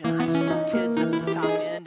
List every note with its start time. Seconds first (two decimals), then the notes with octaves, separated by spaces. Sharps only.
0.04 E3 A#3
0.20 B3
0.28 E3
0.35 C#4
0.50 D#4
0.73 A#3
0.97 E3 D#4
1.13 E4
1.21 E3
1.27 G4
1.43 D#4 G#4